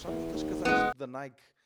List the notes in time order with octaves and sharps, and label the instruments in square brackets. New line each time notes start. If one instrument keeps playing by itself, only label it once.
[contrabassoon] E2
D#2
[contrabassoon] F#1 [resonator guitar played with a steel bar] G#3 B3